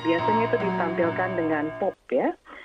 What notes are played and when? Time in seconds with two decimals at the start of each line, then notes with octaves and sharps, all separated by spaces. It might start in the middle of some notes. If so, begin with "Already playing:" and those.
Already playing: A#2 A#5
0.18 A#1
0.60 F#3
1.02 A#1